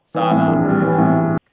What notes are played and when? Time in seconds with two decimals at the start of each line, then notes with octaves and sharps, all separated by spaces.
0.15 E3
0.31 A2
0.48 A#1
0.65 G3
0.81 E3
0.98 A2